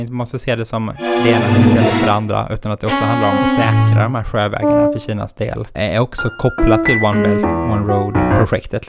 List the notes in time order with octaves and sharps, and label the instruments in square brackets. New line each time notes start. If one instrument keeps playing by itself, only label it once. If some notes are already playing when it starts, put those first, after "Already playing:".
[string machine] B3 F4 D5 G#5
G#2 B2 A#3 B3 G#4 A5
E4 F#4 E5 F5 A#5
[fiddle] C#4
[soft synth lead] C4
A2
[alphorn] D4
[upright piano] F6
E4
B6
G#3
E2
F#4
B1
G#1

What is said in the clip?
inte måste se det som det ena istället för det andra, utan att det också handlar om att säkra de här sjövägarna för Kinas del. Är också kopplat till One Belt, One Road-projektet